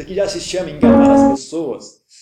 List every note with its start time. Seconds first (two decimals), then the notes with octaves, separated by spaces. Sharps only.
0.83 A#3
0.88 C#5
0.94 C#4